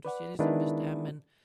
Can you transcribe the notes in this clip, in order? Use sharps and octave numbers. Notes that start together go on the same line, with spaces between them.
B4 D5 F#5
D#3 G#3 B3 D4 E4 B4